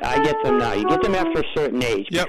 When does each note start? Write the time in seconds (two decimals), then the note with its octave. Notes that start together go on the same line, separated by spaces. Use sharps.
0.13 A4
0.48 G#4
0.84 F#4
1.19 E4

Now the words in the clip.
I get them now. You get them after a certain age Yep.